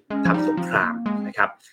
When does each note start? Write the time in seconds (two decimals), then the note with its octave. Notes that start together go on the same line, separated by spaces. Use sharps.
0.10 G#3 C#4
0.26 F3
0.34 G3 D#4
0.57 F3 C4
0.81 A#3
1.06 G#3
1.18 C4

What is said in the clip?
ทำสงครามนะครับ